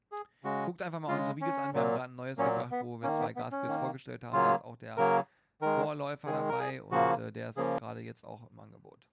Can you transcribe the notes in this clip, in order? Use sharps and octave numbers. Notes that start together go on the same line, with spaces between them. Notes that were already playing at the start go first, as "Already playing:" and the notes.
G#4
C#3 G#3 F#4
C#3 G#3 F4
C#4
A#2 F#3 A#3
A#2 F#3 A#3 C#4
B3
D#3 A#3 C#4
B3
B3
C#4
D#3 A#3
C#3 F#3 A#3 F4
C#3 F#3 A#3 A#4
D#3 G#3 A#4
D#3 G#3 G#4
A#4
G#4
C#3 F3 A#3 F#4
C#3 F3 A#3 G#4